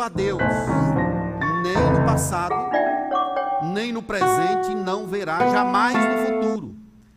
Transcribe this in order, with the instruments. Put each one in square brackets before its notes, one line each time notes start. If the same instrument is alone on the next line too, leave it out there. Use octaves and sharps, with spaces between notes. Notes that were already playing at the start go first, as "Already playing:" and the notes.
[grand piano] F#1
B1 A3 C5 G#5 F#6 B6
C2 D#3 C#4
D1 F3 D4 A#6
C#6 A6
F1 C#2 E3 C4 B4
[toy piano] F4 G#4 F#5 A5 A#5
D4 D#4 F4 D5 E5 G5
C#4
C#5 F#5 C#6 D6
C#5 G5
[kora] F#4
B3
A3 A4 F5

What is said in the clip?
a Deus, nem no passado, nem no presente, e não verá jamais no futuro.